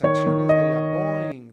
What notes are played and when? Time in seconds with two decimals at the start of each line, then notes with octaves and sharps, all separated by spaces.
0.03 D#3 C#5
0.27 D#3
0.49 D#5